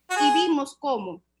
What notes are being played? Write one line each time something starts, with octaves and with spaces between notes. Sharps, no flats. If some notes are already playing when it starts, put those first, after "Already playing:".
F#4
G#4